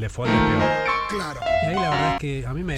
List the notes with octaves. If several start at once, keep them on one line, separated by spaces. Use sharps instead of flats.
D#3 F3 A3 A#3
A#4 C5 D#5 G#5
C6 C#6 E6 A6 C#7 D7
E5 F5
F#5 C6
F#2 F5